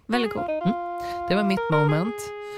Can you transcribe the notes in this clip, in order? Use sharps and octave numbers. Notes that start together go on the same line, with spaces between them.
F#4
G#4
F4
D#4
F4
A#4
A#4
G#4
G#4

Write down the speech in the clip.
Väldigt cool. Det var mitt moment